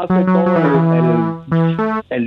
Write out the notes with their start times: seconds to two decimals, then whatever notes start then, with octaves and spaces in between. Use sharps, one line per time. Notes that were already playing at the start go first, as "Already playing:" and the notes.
0.10 F#3
0.27 F#3
0.46 F#3
0.56 E3
0.65 C#3
0.74 E3
1.52 E3
1.79 A3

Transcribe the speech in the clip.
hace todo el, el, el